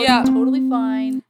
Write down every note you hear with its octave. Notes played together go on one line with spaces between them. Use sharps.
B3
C4